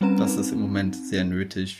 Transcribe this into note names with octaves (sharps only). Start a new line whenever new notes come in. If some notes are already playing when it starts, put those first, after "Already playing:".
G3 C4 C#4 B4 A#5 E7
C4 D#4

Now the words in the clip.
Das ist im Moment sehr nötig.